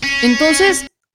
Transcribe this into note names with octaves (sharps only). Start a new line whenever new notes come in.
C#4